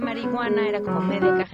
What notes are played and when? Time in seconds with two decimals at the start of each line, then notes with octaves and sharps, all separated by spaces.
0.02 C#4
0.23 B3
0.45 G#3
0.87 F#3
1.09 C#4
1.22 F#4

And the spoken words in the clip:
marihuana era como media caja